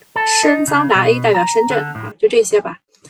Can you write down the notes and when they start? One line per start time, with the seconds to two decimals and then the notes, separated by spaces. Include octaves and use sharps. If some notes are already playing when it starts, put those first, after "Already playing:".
0.16 A4
0.43 D#4
0.68 C#3
0.95 B2
1.35 A#5
1.70 D3
1.95 A2